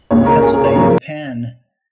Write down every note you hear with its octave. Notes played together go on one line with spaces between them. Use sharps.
C#2 C#3 G#3 C#5
A#4
G#4
C#5
C#3 F3 A#4